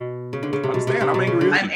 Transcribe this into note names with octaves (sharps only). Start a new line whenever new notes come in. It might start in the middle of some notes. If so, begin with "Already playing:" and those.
Already playing: B2
C#3
D3
C#3
C3
B2
C3
C3
B2
C#3
D3